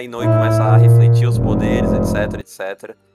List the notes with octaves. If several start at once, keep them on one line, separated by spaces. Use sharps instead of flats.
A2 E4
A#2
F1 G#2